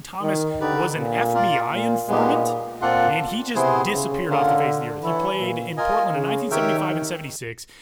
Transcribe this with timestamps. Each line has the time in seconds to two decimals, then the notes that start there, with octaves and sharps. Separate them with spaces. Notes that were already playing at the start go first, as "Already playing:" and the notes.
0.23 D#3
0.60 D3 D#4 G4 B4 D5
0.97 A#2
1.34 F4 A#4 D5 F5
1.71 A#2
2.07 A#2 G#3 B3 D#4 G4
2.81 A#2 C4 F4 A4 D5 F#5
3.56 C3 B3 E4 G#4 C5
3.92 C#3
4.29 D3 A#3 C#4 F4 A#4
5.03 E3 E4 A4 C#5
5.40 A#2
5.77 F4 A#4 D#5 G#5
6.14 C#3
6.51 D#3 G4 A#4 C#5 E5 G5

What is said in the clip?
Thomas was an FBI informant and he just disappeared off the face of the earth. He played in Portland in 1975 and 76.